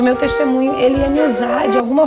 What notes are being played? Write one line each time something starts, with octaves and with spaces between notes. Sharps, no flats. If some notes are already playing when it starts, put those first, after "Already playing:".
Already playing: G4
A#4
G4
F#4
E4
F#4
B4
A#4
B4
D5
G4